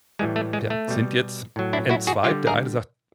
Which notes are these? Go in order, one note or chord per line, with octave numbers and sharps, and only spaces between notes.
A2 E3 G3 G#3
A3
G#3
A3
B2 G3
A2 F#3
D4 E4
E4 F#4
F#4 G#4
D3 G3 F4 G4
G#4 A#4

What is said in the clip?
ja, sind jetzt entzweit. Der eine sagt,